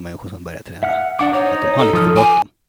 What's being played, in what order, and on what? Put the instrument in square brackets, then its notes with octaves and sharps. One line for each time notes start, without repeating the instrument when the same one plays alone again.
[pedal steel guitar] E5 F#5 F6
[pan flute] D4 [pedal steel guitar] D5 F#5 D6
[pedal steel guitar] D#4 C5 A#5 [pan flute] C#5
[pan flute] A4
[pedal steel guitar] F3 D#6 F6
[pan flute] G#5 [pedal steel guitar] D6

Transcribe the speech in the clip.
människor som börjar träna. Att de har lite för bråttom.